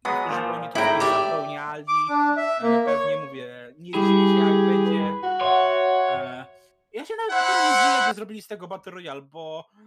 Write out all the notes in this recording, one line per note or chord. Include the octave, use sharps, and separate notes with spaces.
F#3 G#3 B3 D#6
A#2 F3
G#1 A2 E4 G5 A#5
G4 D5 E5
D6
D4
E5
A#3
C#5
G3 E4 G4 G#4 B5
B4
F#4
C#5 E5 F#5 C6
E4 C5 F#5